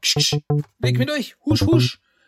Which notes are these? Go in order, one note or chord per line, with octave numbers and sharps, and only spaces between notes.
D3
D3
D3
B2
A2
G2
B2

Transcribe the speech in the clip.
Ksch, ksch. Weg mit euch. Husch, husch.